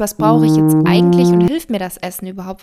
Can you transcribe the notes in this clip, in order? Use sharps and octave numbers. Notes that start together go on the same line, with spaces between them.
D#3
F3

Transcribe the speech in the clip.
Was brauche ich jetzt eigentlich und hilft mir das Essen überhaupt?